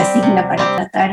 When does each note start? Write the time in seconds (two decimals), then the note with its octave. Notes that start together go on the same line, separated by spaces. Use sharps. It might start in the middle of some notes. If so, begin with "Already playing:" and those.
Already playing: G3 C4 G4
0.23 C3
0.57 G3 C4 G4